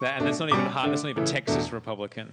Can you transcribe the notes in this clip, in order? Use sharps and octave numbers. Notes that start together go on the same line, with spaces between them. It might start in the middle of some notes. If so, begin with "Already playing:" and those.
Already playing: C#6
B2 A3 D4
B2 G3 C#4 D6
D3 A3 D4
C#3 E3 A3 E4
E2 B2 A3 D4